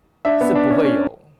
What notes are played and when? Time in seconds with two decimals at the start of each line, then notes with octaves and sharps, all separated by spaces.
0.25 D4 E5
0.41 B3
0.55 D4
0.70 C#4
0.85 C#4